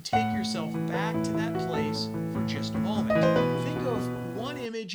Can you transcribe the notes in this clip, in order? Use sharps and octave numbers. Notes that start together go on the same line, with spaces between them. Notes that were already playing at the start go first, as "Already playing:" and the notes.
A2 F#5
A2
E3
E3
E3 B4
A2 E4
E3 E4
E3 F#4
A2 A4
A2
E3
A2
A2
A2
A2
D#5
E3
C5
B2 B4
B2
B2
B2
B2
B2